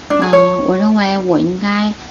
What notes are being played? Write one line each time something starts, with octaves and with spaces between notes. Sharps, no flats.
D4
G#4
C#5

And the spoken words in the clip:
嗯，我认为我应该